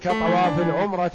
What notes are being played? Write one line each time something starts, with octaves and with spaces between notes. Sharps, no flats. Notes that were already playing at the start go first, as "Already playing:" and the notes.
A3
E3
D4
E3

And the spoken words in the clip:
كطواف العمرة